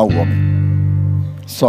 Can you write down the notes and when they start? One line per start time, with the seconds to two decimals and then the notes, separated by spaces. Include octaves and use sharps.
0.09 G2 D3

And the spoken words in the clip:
o homem. Só